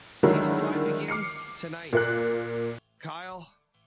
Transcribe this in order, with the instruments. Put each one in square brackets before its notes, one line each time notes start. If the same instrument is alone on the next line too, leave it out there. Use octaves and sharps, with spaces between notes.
[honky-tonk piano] D3 D#3 F#3 G#3 A#3 E4
D6 F6 C7 C#7
A#2 A#3 F#6